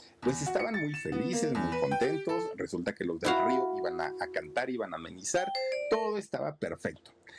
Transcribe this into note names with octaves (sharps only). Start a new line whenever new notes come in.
E2
F#4
C#7
A6
E7
B3
A#3
E2
B4
G5
G4
A4
E4 F#4 F5
G5
C5
D5
A#4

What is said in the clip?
pues estaban muy felices, muy contentos. Resulta que los del río iban a, cantar, iban a amenizar, todo estaba perfecto.